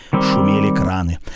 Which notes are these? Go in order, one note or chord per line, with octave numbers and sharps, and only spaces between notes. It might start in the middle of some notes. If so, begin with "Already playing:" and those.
D#3 G3 C4